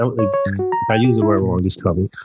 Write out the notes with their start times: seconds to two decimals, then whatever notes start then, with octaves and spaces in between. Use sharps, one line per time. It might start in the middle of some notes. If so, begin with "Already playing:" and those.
0.19 C#5
0.34 C#5
0.46 G2
0.59 F#4
0.72 A#5
0.90 G5
1.04 G4
1.22 E4
1.42 A#2